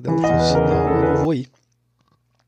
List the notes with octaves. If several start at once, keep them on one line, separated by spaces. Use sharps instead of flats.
E3
D#5
E2
B4
C#3 A#4
E2 G#4
A4
E3
B4